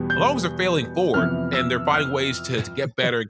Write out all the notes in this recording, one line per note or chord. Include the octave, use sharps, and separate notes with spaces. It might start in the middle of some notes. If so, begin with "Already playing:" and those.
Already playing: E2 B2 G3 B3
G6
F2 C3 E3 B3 F6
E6
F6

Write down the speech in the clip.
as long as they're failing forward and they're finding ways to, to get better and